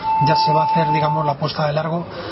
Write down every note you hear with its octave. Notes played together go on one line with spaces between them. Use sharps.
A5